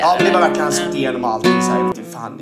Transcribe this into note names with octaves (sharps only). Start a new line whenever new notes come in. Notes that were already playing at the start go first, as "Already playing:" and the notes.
G#3 D4 F4
F#3 B3 F#4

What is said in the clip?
Ja men det var verkligen, han satt igenom allting så här, jag vet inte fan.